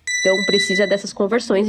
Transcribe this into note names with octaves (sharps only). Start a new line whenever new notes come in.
B6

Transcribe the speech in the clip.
Então precisa dessas conversões.